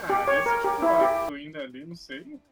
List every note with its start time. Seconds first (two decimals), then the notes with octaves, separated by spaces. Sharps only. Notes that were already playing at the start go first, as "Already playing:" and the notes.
0.10 G4
0.28 C#5
0.46 A#4
0.64 G4
0.82 E4
1.01 G4